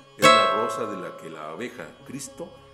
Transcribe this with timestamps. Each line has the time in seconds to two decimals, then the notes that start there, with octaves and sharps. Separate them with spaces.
0.22 C5 C#5 E5